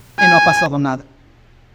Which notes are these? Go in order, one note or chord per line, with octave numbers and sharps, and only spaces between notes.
G#5